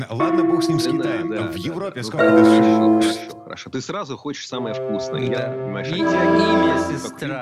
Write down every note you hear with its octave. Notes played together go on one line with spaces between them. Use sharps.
E4 F4 C#6
A2 E4 F4 B4 E5
C3
F2 G3 E4